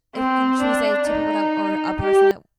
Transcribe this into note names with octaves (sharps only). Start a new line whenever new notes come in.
C4
D4
D#4
G4